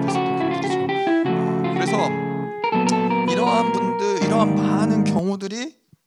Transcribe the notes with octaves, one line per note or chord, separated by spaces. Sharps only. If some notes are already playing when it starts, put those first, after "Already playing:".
Already playing: C#3 F3 A3
G4
F#4
E4
F4
G4
F#4
G4
E4
C#3 F3 A3 F#4
F4
F#4
G4
G#4
A#4
A#2 F#3 B3 A4
A#4
A4
A#4
B4
A#4
G#2 D#3 G3 A#3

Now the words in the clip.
됐었던 분들이죠. 아, 그래서 이러한 분들 이러한 많은 경우들이